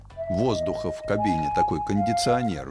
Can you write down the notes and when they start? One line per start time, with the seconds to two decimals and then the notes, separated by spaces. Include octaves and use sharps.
0.17 E5
0.50 D#5
1.17 G#5
1.96 F5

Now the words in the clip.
воздуха в кабине, такой кондиционер?